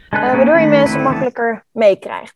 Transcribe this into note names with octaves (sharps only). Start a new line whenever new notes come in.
G#3 D4 A4 B4 F#6
A#3 C#4 G#4
D#3 A3 B5
D3 A3 C4 E4 B4
E3 B3 A5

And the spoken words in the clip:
Uh, waardoor je mensen makkelijker meekrijgt.